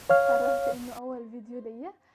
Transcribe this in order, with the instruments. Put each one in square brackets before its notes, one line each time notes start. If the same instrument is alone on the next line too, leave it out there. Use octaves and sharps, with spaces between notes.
[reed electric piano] C#5 F5 F6